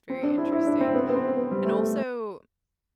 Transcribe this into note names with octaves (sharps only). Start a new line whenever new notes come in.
C4
D4
E4
E4
D4
C4
B3
B3
C4
B3
G3
A3